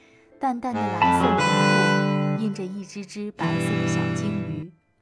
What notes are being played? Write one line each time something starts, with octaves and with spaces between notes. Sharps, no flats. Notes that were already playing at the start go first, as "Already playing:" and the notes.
G#2
F2 A5 B5
F#3 G#4
D3 F3 G3 B4
G2 B2 E3